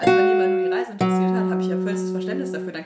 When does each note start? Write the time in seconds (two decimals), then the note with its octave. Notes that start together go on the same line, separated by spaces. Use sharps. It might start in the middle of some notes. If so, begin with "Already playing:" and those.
0.03 F#4 F5
1.01 F#3